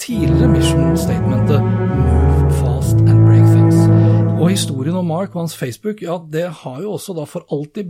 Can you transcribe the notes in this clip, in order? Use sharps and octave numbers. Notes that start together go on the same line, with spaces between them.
D#2 C#3 E3
A1 G#2 F#3
D#2 C#3
A1 A2 E3
A1 G#2